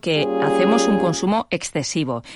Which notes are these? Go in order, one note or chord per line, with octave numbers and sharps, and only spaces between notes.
G3 A#3 C#4 F4 G#4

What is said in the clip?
que hacemos un consumo excesivo.